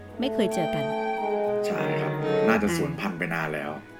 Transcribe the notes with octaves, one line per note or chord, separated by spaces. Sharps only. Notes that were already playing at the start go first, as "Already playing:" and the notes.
A3
G5
G#3
D3 D#3 F#3
C#3 F#3 D#4 A4